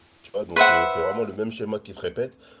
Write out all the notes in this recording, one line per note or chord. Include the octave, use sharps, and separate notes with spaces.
B4 C5 E5 F#5